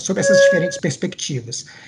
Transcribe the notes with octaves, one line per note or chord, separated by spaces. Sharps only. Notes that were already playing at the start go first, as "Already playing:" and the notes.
C#5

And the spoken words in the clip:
sobre essas diferentes perspectivas.